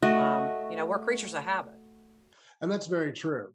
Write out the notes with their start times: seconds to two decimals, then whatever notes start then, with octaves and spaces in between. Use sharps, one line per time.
0.02 A3 F#4 D#5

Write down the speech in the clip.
Um, you know, we're creatures of habit. And that's very true.